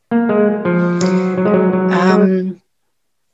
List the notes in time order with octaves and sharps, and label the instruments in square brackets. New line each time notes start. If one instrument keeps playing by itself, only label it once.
[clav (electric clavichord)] A#3
G#3
F3
F#3
F#3
G#3
F#3
F#3
G#3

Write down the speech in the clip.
Ähm,